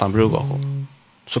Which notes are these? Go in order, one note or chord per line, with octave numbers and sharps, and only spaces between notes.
G2
D3
E3
C#3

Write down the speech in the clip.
han bruke oss, så